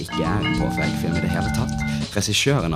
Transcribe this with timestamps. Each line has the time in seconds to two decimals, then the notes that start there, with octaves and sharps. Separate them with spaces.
0.09 F3 A#3 D#4
0.26 A2
0.43 F3 A#3 D#4
0.60 D#2
0.77 D3 A3
0.95 D#2
1.11 D3 A3
1.29 D#2
1.46 D3 A3
1.63 D#2
1.81 D3 A3